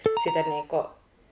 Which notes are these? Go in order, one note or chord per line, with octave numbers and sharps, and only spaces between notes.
A4
A#5
A#5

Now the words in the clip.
sitä niin